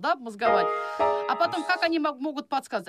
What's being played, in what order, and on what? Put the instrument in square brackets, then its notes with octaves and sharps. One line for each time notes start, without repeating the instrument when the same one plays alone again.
[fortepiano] G#4 A#4 D#5 F5
G#4 D5 E5 A#5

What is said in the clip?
да, мозговать. А потом, есть- как они мог- могут подсказать?